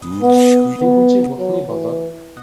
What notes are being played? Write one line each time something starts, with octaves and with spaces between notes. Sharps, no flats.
B3
B3
F#3
E3